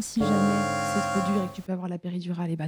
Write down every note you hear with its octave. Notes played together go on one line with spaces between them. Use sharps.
G#2 D3 C4 C#5 F5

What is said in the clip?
Si jamais c'est trop dur et que tu peux avoir la péridurale, et eh bah,